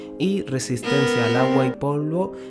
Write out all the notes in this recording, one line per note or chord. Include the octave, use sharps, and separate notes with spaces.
B3 A#4
C4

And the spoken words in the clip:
y resistencia al agua y polvo